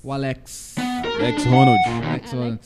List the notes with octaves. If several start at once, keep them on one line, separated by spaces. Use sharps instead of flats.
B3
A#4
D4
D4
F#5
A#2
D#2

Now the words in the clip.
O Alex. Alex Alex. Ronald. Alex, Alex.